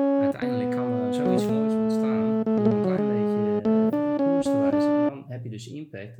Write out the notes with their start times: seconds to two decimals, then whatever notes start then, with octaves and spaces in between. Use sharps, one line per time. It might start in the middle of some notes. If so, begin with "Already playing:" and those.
Already playing: C#4
0.42 B3
1.26 F#3
1.37 G#3
1.49 A3
2.46 A3
2.58 G#3
2.65 A3
2.71 G#3
2.84 F#3
2.98 G#3
3.65 A3
3.93 D4
4.19 C#4
4.46 C#4
4.73 D4